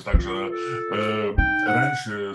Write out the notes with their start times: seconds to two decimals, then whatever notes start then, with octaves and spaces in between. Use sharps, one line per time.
0.14 F4
0.51 A4
1.38 D#4 G5
1.68 F#5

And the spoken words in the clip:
также... Э, раньше,